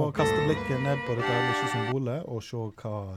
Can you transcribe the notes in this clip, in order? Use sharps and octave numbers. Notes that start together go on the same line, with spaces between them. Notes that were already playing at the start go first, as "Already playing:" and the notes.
D2 G2 A#2 A4 A#6
A#3 B4
D4 G4 D5 F5 F#5 A5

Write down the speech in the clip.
å kaste blikket ned på dette her lille symbolet og se hva